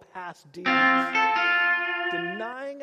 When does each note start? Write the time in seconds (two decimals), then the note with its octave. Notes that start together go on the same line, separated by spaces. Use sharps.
0.66 C4 F4
1.15 A4
1.36 F4